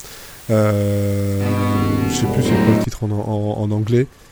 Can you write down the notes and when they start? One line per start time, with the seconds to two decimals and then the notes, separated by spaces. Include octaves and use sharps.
1.40 A#1 B2
1.69 D#1
2.21 E1 G2
2.45 A2 F#3 C4 D#4